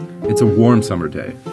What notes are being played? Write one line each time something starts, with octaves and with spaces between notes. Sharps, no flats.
G#4